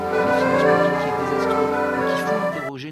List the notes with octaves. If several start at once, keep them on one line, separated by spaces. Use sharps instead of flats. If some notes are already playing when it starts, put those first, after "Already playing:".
Already playing: F2 D3 G3
B4
B4
C5
C#5
D5
G#4
G4
A#4
A4
B4
D5
C#5
D5
E5